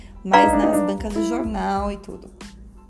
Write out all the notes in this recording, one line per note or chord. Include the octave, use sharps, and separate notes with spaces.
D4 B4 D5 F5 A#5
D#4
D4
D#4
D4
E4